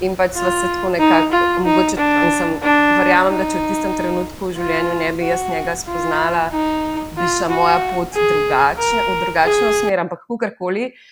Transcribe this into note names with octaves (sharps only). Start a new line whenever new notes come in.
F4
D#4
F4
D#4
D4
D4
D#4
F4
F#4
F4
D#4
F4
F#4
G#4
A#4
G#4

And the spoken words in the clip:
In pač smo se tako nekako, mogoče, mislim, verjamem, da če v tistem trenutku v življenju ne bi jaz njega spoznala bi šla moja pot drugačne, v drugačno smer, ampak kakorkoli.